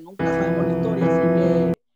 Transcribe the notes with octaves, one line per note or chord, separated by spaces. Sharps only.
C2 E3
F3
C2
C3
C2 E3
F3
C2